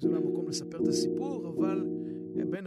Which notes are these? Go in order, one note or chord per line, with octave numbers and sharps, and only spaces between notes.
F3 A#3 D#4 F#4
F3 A#3 D#4 F#4
F3 A#3 D#4 F#4
F3 A#3 D#4 F#4